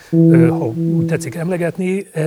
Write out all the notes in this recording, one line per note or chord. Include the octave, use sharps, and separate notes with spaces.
E3
E3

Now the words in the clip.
ha úgy tetszik emlegetni.